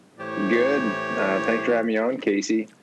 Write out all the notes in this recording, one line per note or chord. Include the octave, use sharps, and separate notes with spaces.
A2 E3 G4 C5 C#5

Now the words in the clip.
Good. Uh, thanks for having me on, Casey.